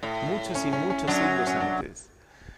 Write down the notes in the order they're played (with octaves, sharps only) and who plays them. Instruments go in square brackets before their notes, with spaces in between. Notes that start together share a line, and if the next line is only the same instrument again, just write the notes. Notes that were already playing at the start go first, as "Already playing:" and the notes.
[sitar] A2
[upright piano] C#4
C#4
C#4
[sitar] F#2 F#3 [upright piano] D4
[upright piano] C#4
C#4
D4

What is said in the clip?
muchos y muchos siglos antes,